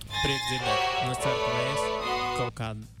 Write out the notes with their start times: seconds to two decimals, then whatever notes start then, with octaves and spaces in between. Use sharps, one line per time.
0.11 G#5 C6 A6 A#6
0.61 F#4 G4 A#4 C5 C#5 E5
1.19 A3 B4 C#5 D5
2.00 B3 F#4 C6 D#6